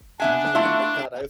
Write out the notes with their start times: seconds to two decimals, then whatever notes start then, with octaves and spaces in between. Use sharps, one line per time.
0.20 B3 D4 E5 G#5
0.55 A3 B3 E4 F4